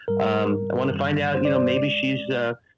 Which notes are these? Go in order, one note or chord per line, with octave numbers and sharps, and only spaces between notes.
G#2 G3 A#4
G2 D#3 G3
C5
D5
C5
C5
G#3 D5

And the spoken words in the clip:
um, I want to find out, you know, maybe she's uh,